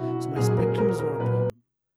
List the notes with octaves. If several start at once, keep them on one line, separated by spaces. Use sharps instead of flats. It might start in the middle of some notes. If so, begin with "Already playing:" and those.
Already playing: B2 F#3 E4 F#4
A#2 F#3 G#4
A#4
A#4
A#4
A#2 F#3 B4